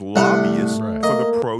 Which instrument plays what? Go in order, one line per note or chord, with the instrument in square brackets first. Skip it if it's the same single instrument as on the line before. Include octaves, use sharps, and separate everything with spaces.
[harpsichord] C2 F#5 [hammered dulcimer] A3
[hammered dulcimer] A#3 [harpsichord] D#5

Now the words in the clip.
lobbyist Right. for the pro